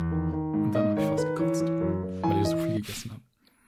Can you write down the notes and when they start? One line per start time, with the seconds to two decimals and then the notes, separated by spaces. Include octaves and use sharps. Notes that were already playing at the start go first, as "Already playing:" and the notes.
Already playing: E2
0.11 D#3
0.32 D#3
0.54 G#2
0.75 G#2 D#5
0.97 D#3 C#5
1.17 D#3 B4
1.39 E3 C#5
1.60 E3
1.81 F#2
2.03 F#2
2.23 E3 G#5
2.45 E3 D#5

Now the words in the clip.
und dann habe ich fast gekotzt, weil ich so viel gegessen habe.